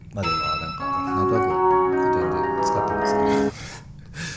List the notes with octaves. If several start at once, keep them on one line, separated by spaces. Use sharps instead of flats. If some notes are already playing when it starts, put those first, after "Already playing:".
E6
C#4
F#4
F#4
F#3
C#4
D#4
G2
A#5
E3
G#2
D#4
C#3